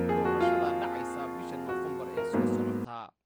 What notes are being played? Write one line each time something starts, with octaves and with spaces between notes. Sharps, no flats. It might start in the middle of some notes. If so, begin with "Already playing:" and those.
Already playing: F2 F3 A#3 A#4
G#4
F#4
F4
F#4
A#4
G#2 F#3 A#3 B3